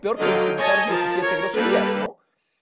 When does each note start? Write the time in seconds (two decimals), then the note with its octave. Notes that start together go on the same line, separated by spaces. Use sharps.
0.20 D3 F#3 D#5 F5 G5
0.58 C#5 D#5 G#5 A5
0.89 F3 A#4 A5
1.22 A#4 C#5
1.55 G3 A#3 D4 G4 A4 B4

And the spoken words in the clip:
peor que utilizar 17 groserías, ¿no?